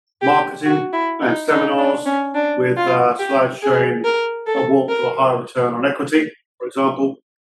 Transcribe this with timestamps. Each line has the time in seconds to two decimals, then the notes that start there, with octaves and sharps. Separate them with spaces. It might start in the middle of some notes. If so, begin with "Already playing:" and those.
0.22 G4
0.65 F#4
0.93 E4
1.22 D#4
1.49 D#4
1.78 D4
2.06 C#4
2.35 D4
2.77 F4
3.19 G4
3.62 G#4
4.05 A#4
4.47 A4
4.89 A#4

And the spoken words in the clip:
marketing and seminars with uh, slides showing a walk to a higher return on equity, for example